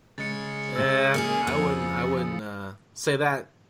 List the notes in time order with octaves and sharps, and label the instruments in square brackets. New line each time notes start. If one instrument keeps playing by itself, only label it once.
[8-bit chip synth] C#3 G#3 [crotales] A6 C#7
[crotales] E6
[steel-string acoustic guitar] A#3 C#4 G#4 [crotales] D#6 C#7
[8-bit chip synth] F2 [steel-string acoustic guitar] C#3 [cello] F3